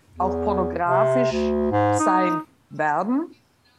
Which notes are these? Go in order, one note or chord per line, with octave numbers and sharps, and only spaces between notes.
E2
C3
D2
G#2
D#4